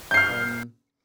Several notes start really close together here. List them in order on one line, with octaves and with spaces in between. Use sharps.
G6 C7 F6